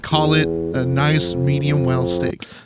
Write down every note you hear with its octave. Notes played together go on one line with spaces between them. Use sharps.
E2
F2
F2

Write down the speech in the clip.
call it a nice medium well steak.